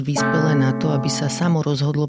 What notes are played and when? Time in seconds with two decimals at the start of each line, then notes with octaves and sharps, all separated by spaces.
0.16 C3 A3 C#4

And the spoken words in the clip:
vyspelé na to, aby sa samo rozhodlo